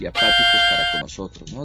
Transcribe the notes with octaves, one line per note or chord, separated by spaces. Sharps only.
F5 G6